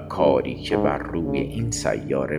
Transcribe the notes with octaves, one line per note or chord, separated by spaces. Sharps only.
F#2
G#2
C#3